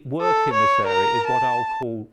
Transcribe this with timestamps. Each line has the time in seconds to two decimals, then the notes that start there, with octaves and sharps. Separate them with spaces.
0.21 A4
0.54 C#5
0.87 A#4 A#5
1.27 A5